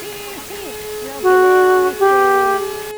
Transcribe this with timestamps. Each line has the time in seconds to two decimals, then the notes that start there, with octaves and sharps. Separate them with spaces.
1.23 F#4
2.00 G4